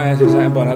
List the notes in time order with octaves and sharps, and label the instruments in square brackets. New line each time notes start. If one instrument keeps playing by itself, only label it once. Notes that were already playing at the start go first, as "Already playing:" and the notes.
Already playing: [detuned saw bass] C#3
[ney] G#4
E4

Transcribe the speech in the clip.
jeg syns jeg bare